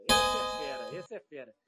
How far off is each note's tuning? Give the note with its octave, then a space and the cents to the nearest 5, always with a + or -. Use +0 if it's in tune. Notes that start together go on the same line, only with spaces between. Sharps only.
C5 -40 D#5 +0 G#5 +0